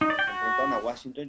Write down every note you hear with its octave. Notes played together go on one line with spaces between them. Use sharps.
D#4
D5
G5
F#4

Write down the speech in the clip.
se enfrentaron a Washington.